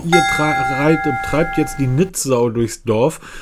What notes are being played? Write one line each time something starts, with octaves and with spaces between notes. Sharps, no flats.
G5 F6 G#6 C7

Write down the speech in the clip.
Mal, ihr treibt jetzt die Nitzsau durchs Dorf.